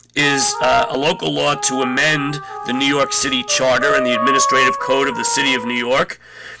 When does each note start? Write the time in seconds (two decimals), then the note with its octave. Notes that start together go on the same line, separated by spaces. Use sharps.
0.22 G#4
0.55 A#4
1.53 G#4
1.85 G4
2.51 G#4
3.49 D5
3.82 D#5
4.15 C#5
4.80 B4
5.12 A#4
5.45 B4